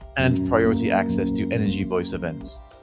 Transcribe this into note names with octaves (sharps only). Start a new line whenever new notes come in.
F#2
A#3
F#2